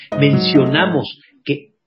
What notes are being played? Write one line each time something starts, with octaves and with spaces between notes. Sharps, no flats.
G#2 D#5
F#3
A3 D#5
G#2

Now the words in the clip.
Mencionamos que